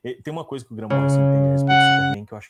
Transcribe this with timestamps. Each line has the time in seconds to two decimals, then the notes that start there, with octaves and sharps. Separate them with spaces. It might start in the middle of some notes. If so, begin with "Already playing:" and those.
0.90 C#3
1.70 F#5